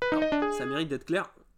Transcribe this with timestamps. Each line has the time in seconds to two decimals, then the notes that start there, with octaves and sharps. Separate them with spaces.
0.02 B4
0.12 D#4
0.22 D#5
0.32 D4
0.42 G#4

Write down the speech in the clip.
Alors ça mérite d'être clair,